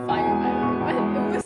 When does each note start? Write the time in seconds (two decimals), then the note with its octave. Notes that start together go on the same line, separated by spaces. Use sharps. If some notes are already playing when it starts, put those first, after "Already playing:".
Already playing: B2
0.09 E2 G#5
0.27 G#3 G#5
0.44 B3 G#5
0.62 B2 C#6
0.80 E2
0.98 G#3
1.17 B3